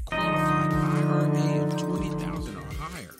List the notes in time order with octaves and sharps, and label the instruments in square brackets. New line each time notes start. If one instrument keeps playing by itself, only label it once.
[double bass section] D3 [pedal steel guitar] F3 D#4 D#5